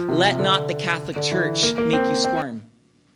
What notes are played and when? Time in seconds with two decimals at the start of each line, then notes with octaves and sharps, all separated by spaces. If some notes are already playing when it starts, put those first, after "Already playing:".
Already playing: F3
0.08 C3
0.32 C3
0.39 D3
1.16 D3
1.32 E3
1.63 A#3
1.78 A#3
1.93 C4
2.24 C4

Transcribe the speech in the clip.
Let not the Catholic Church make you squirm.